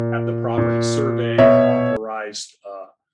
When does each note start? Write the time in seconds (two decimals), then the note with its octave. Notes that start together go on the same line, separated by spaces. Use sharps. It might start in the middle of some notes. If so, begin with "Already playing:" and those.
Already playing: A#2
0.58 A#2
1.38 B2 C#5 E5